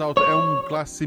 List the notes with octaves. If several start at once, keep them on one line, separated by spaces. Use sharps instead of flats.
C#5